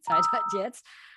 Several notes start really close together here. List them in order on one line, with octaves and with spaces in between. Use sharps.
A#5 E6 D#6